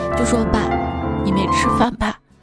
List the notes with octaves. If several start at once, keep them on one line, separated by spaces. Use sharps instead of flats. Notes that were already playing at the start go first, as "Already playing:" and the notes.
Already playing: D2 C3 F3 D5 E5
D2 E5
C3 F3
G5
E2 F5
D3 A3 C4 E4
E2 B5
C6
D3 A3 C4 E4 D6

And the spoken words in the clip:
就说爸。你没吃饭吧？